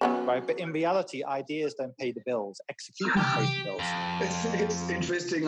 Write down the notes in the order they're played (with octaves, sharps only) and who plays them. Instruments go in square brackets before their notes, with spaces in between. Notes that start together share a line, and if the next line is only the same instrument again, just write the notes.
[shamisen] F#3 B3 C#4
[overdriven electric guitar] G4
F2